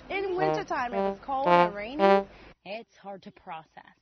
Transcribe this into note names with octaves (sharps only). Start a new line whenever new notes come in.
D#3
G3
F3
G3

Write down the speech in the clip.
In wintertime, it was cold and raining. It's hard to process.